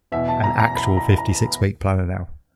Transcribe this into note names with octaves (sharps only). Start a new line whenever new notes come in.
E2 B2 E5
A5
A#5
A#5
B5
A#5
A#5